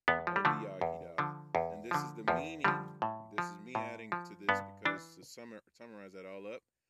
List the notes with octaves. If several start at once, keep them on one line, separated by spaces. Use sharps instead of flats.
E2 B3
F3
G3
D3 F3 A3
E2
D3 F3
E2
D3 F3
E2 F3
D3 F3 G3
A2
F3
A2
F3
G2 B3
E3 D4